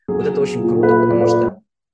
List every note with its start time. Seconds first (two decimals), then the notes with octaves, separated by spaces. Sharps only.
0.08 F#3 G#4
0.34 B3
0.58 A#2
0.83 A#2 B4
1.09 A#2 D5
1.21 B4